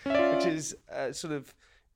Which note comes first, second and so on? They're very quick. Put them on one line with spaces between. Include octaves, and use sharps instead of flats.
C#4 E5 D5 F4